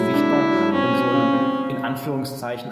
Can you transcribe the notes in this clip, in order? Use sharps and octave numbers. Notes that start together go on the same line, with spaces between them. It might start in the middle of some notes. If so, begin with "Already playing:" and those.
Already playing: F#3 G#3 E4
D4
D4
F#3
C4 C#4
C4
C#3
C4